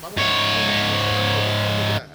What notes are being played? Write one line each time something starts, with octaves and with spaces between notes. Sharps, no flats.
G#2 C#5